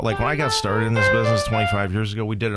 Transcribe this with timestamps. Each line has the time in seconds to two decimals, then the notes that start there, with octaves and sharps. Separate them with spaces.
0.11 G4
0.40 A4
0.68 A#4
0.96 C5
1.24 D5
1.53 F5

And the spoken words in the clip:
Like when I got started in this business twenty five years ago, we did it